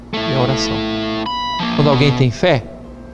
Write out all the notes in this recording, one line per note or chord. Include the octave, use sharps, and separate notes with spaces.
A3 E4
B5
F3 A#3
B2